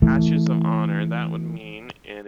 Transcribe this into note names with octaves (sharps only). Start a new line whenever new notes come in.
E3 A3